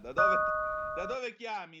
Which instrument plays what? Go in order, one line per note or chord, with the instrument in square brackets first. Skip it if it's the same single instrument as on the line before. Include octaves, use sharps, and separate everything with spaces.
[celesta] D#5 C#6 D#6 F#6